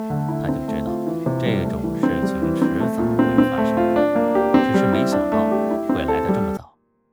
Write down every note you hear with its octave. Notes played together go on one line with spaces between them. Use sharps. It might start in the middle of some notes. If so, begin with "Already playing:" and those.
Already playing: A3
D3
E4
C4
A3
F4
E3
C3
G3
A3
E3
C4
G3
E3
C4
A3
A#2
C4
C4
A3
F4
D4
A#3
G4
C4
G3
E4
D4
A3
G4
E4
C4
A4
G3